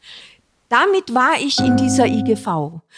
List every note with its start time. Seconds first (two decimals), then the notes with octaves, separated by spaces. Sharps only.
1.58 G#2 C4 F#5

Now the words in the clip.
Damit war ich in dieser IGV.